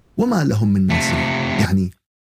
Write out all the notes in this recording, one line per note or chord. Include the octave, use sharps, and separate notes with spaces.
C3 A3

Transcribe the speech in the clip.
وما لهم من ناصرين. يعني